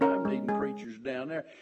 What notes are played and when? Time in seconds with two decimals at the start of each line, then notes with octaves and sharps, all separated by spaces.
0.01 C#4 A#4
0.25 G#3
0.49 G#3 G#4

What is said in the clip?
time needing preachers down there.